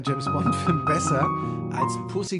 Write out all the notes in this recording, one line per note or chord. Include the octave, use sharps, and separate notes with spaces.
C#3 D#6
F#2 D#6
C#3 D#6
C3 D#6
F2 D#6
D#3 D#6
F#3 C#6
A#2
F#3
A#5
A#2 C6
A#2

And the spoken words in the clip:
James Bond Filmen besser als Pussy